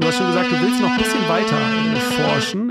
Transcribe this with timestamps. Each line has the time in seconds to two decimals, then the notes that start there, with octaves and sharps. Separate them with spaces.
0.02 B3
0.98 A3
1.95 B3
2.11 B3
2.28 A3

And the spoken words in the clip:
Du hast schon gesagt, du willst noch ein bisschen weiter äh, forschen.